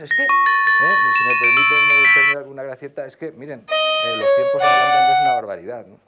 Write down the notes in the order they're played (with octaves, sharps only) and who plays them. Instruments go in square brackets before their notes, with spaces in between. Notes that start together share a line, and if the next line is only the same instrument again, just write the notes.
[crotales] A#6
C#6
A6
A6
A6
E7
D#7
D7
E6
D7
D7
B6
[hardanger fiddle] D#5
C#5
D5 F#5
F#5